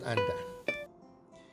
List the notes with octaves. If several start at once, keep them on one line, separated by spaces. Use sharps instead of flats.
B4
D5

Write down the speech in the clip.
Anda.